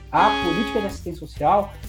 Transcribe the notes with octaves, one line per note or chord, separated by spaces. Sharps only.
C#4 G#4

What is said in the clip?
A política de assistência social